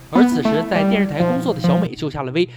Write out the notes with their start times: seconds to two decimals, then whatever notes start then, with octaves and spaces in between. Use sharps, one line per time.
0.15 B3
0.45 A3
0.75 G3
1.20 F3
1.64 F3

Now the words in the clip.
而此时，在电视台工作的小美救下了威。